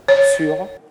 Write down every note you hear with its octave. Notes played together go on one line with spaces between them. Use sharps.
C#5